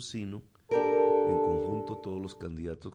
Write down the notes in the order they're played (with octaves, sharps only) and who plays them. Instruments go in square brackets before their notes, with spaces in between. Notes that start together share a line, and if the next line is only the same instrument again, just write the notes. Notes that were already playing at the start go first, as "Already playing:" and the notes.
[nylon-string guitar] D4 G4 A#4 [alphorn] A4